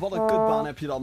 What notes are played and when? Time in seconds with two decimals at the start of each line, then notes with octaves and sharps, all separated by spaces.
0.15 A3